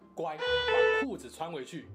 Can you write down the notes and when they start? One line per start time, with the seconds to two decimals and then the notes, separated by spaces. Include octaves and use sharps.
0.39 B4
0.68 A4